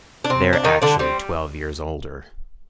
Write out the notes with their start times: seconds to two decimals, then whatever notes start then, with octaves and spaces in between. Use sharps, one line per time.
0.24 D4
0.30 C3 C4
0.53 D4
0.64 D#3 G3 D#4
0.82 D3 D4
0.99 G3 C4